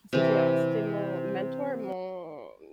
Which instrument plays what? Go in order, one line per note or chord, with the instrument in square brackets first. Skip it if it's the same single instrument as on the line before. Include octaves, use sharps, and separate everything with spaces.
[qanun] C3 E3